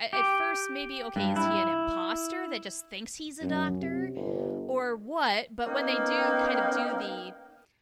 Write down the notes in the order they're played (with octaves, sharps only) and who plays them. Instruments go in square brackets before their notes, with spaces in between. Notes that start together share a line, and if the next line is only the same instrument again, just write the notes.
[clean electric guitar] G4
G2
E4
[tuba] F#2
C3
G1
[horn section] A#3 B3 C#4 D#4 F5 G5